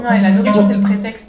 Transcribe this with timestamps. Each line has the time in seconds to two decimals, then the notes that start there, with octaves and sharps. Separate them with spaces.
0.10 G3
0.22 G3
0.34 G3
0.46 G#3
0.57 G3
0.70 G3
0.82 G3